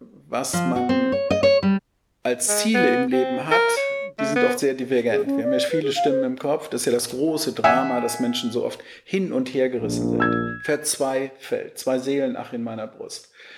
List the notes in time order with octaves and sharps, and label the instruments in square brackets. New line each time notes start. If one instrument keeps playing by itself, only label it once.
[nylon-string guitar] F3
F#4
C4
C#5
D#5
C#5
G3
[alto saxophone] G#3
B3
C4
A#4
C#5
A3
B3
[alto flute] G#4
C#4
D5
B4
G#4
F5
C5
[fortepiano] E5 F#5 G#5
[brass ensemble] A#1 A#2 D4
[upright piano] E6 G#6